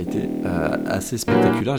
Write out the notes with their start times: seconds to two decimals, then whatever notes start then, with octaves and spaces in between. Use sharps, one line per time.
0.06 D#1
1.28 G2 A#2 E3 F#3 A#3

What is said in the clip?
a été euh, assez spectaculaire.